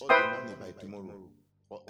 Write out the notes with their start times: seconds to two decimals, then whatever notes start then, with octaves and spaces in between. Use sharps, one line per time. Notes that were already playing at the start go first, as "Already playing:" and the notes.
0.09 B4 C5 E5 G5 C6 D#6